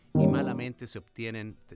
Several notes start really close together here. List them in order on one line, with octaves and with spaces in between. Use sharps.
D#3 G3 C#4